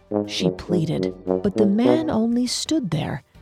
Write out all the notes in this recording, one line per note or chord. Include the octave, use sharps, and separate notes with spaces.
G#2
F#2
G#2
F#2
F#2
A2
B2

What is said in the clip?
she pleaded, but the man only stood there,